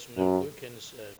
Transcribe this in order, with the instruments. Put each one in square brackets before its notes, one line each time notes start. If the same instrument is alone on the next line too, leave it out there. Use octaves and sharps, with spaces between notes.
[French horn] F#2